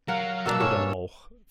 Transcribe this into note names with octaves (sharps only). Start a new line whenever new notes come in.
F#3 A#4 F5 F#5
B2 A#3 D4 E6
C#4 C#5
G2